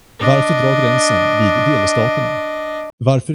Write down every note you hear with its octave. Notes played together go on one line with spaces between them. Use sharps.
D4 D#5